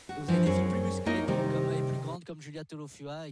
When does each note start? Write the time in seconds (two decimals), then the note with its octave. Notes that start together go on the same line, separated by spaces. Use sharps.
0.09 F#4
0.28 G2 E3 F3
0.46 F#2 C4 G#4 C#5
1.06 A#3 D#4 E4 C#5 D#5
1.28 C3 D#3 G3